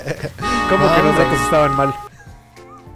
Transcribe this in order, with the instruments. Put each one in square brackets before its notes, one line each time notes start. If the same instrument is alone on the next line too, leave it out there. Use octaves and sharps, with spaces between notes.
[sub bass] A#1 [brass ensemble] G#3 A#3 D4 [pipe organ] F#4 [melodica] G#4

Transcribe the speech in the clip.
¿Cómo No, que los hombre. datos estaban mal?